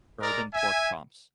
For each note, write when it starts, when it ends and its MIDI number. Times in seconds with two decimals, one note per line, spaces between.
0.20 0.40 56
0.20 0.40 70
0.20 0.40 74
0.20 0.40 82
0.53 0.90 76
0.53 0.90 80